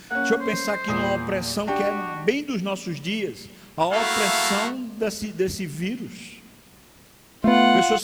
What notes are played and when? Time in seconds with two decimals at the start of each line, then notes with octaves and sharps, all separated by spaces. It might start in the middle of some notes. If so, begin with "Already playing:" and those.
0.11 A#3 C#4 F#5
0.41 C5
0.88 E2 A#2 D#6
1.67 D4 F#4 G4 G5
3.92 A3 A#3 E4 F#4 A4 F5
7.44 A3 B3 F4 F#5